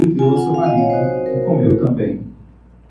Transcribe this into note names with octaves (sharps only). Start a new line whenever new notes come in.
C4 F4 G#5
F#5
F5
D#5
C#5
F#3 C4 D#4 F#4 C5
A#4
G#3 C4 F#4